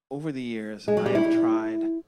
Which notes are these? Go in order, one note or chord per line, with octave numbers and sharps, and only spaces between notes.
G#3
F#3
G3
E4